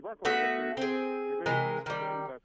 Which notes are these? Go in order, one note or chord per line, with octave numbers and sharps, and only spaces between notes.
A3 B3 F#4 E5
C4 G#4
C3 E3 G#3 A#4
D#3 G3